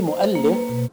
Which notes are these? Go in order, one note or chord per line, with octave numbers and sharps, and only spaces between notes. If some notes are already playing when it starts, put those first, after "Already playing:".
C5
C5
A#3
B4
B2